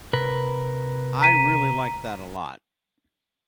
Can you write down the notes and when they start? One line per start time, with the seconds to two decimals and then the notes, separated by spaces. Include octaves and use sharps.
0.13 C3 A#4 B4
1.21 A#5 B6 D#7